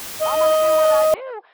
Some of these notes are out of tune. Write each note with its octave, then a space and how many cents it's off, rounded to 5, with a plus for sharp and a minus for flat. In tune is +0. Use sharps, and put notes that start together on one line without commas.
D#5 +10